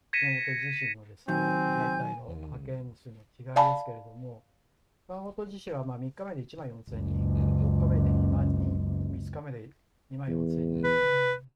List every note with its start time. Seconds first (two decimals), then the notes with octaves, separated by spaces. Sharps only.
0.13 G#6 A#6 B6 C#7 D#7 E7
1.28 D#3 F#3 C4 G#5 G6
3.56 D5 F5 G#5 A5 B5
6.91 F#1 C#2
10.28 E2
10.84 B4